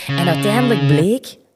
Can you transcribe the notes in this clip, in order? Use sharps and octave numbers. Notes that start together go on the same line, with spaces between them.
C#3